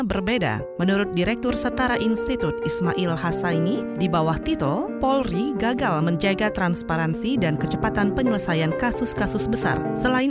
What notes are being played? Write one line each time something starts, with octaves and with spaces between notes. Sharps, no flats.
A4
F#4
C5
F#4
F#4
A#3
D4
A#3
A#4
A#4
A#4
A#4
G4
C3
G3
D4
A#3
G3
D#4
D#4
D4
A#3
A#3
G4
G3
D3
D4
F#4
C5
A#3
A#3
A#3
C3
D#3
C3
F#3
C5
D4
C5
A4
C3
C3
D#3
A3